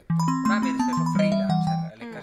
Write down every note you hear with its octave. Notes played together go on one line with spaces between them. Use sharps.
E3
B5
C4 C6
A3 C6
C4 B5
B3 A5
C6
E3
B5
G3 D#5
G3 E5
E3 F#5
E3 G5